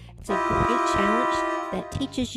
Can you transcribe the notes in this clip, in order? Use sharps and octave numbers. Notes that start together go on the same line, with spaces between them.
E4 F4 G4 D#5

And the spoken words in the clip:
It's a great challenge that teaches